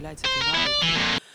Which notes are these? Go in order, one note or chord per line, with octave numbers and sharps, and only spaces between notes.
C5
A#4
B3 E4
D5
E3
F2 A#2